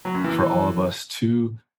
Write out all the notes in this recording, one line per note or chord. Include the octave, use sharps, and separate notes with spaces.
F#3
F#2
E3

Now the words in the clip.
for all of us to